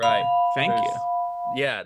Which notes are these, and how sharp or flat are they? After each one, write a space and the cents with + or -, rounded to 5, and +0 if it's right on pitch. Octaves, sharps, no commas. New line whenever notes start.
F5 +5 B5 +0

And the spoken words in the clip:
Right. Thank There's- you. Yeah.